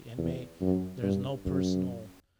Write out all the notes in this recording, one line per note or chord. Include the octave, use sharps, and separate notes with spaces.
E2
F#2
G2
F#2